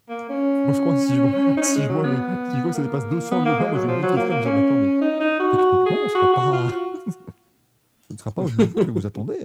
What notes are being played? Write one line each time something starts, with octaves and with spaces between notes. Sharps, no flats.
A#3
C#4
D#4
C#4
G#3
F#3
B3
A#3
B3
A#3
G#3
F#3
F3
F#3
A#3
A#3
C#4
D#4
D#4
F#4
F#4
G#4
F#4
F#4
F4
F#4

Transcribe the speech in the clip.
Moi, je crois que si je vois, si je vois, le, si je vois que ça dépasse 200 viewers, moi, je vais me liquéfier en me disant, mais attends, mais techniquement, on sera pas. Ce ne sera pas au niveau que vous attendez.